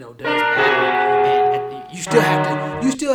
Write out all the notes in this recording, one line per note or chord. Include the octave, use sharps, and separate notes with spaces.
D4 A#4
B2 F#4 G#4
D3 F#3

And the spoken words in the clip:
know, does matter, and at, you still have to, you still